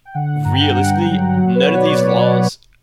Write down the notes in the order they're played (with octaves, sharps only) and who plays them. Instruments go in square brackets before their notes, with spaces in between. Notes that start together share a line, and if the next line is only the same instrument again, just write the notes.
[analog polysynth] G5
D3 F#5
G2 A#5
G5
F#5
G5
G2 F#5
F#3
F#3
B4
B2 C#5
D5